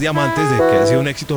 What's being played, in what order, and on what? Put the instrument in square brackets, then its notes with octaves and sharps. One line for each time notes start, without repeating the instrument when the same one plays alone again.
[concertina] E4
G#4
[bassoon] E3 [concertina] F#4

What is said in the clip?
de Amantes, de que ha sido un éxito